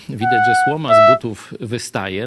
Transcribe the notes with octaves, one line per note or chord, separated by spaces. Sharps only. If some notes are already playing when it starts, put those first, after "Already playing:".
F#5
E5